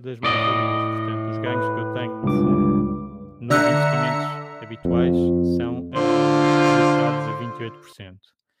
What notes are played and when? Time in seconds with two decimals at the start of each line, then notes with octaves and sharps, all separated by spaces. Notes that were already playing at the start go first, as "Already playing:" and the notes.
0.23 A2 D5 D#5
1.46 B4
2.23 C#2 G2 D6
3.50 D3 D5 E5 A#5 E6 F#6 C#7
4.85 F2
5.94 D3 F4 C5